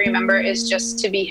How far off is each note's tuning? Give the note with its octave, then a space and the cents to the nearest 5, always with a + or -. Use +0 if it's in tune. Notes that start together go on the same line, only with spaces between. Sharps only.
A#3 -15